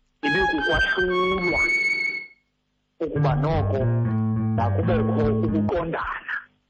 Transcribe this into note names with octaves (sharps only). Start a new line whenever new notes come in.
G#5
G6
C#6
C#7
D3
G2
A#2
A2
A2
G2
A2
G#2